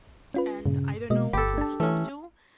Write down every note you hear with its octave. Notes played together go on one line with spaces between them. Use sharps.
C#4 F4 B4
G2 A#2 C#3
B2 G#3 A#3 D#5
G1 G4 A4 B5
D4 A5
E3 A3 C#4